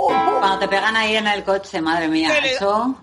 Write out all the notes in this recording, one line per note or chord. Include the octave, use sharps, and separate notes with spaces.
C4 E4 A4 G5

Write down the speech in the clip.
Cuando te pegan ahí en el coche, madre mía, Que le- eso...